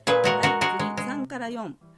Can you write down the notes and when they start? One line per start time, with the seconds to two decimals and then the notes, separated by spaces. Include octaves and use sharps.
0.07 A#2 G#4 B4
0.24 G#3 F#4 A#4
0.43 G#3 F#4 A#4
0.61 G#3 F#4 A#4
0.79 G#3
0.97 G#3